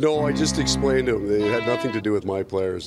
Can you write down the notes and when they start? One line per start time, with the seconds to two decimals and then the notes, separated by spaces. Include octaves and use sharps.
0.15 C2
1.40 E4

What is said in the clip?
No, I just explained to them. It had nothing to do with my players.